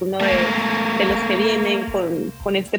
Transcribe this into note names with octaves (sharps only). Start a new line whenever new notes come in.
A3 A#3